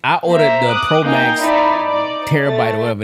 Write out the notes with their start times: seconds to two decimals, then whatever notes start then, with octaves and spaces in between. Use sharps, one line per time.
0.27 A#3 C5 E5 A#5
0.68 D6 D#6 F#6
1.03 A#3 D#4 D#5 F5 G5 G#5
1.38 D#4 E4 D5 A5 B5
1.88 D#4 D5
2.43 A3 A6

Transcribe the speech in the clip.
I ordered the Pro Max terabyte or whatever.